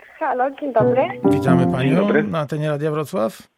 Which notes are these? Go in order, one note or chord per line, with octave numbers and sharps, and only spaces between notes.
B2 B3
G2 G3
F2 F3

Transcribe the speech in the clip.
Halo, dzień dobry. Witamy panią Dzień dobry. na antenie Radia Wrocław.